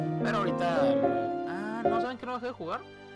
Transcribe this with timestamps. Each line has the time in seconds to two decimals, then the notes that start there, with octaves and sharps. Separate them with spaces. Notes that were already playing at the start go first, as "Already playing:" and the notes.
Already playing: D#3 D#4 F4
0.20 A#3
0.47 C4
0.76 C#4
1.03 F4
1.85 F4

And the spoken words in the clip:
Pero ahorita lo. Ah, ¿no saben que no dejé de jugar?